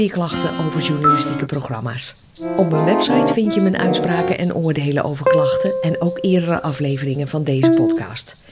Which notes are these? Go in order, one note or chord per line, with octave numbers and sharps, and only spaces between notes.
F3 C4
F3 C4 C#4
D3 C#4 D#4 E6
F3 E4
A3 C4 D#4 F4 G#4
C3 D#3 A#3 C#4 D4
E4
D3 D#3 F#3 A#3 B3
F#2 F3 F#4 F5 G5
C5
E4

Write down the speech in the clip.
je klachten over journalistieke programma's. Op mijn website vind je mijn uitspraken en oordelen over klachten en ook eerdere afleveringen van deze podcast.